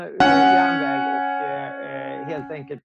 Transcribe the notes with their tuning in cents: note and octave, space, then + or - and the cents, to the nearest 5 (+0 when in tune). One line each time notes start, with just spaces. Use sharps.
C#4 +0 F#5 +0